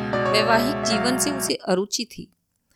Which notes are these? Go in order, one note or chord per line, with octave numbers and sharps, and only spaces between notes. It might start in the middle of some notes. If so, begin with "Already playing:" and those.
Already playing: C#2 B2
B2 D5
C#5
D5
C#2 E5
E5
F#3 F5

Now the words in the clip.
वैवाहिक जीवन से उसे अरुचि थी।